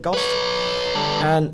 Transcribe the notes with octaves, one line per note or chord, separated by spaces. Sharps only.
B4 C#5
D3 G3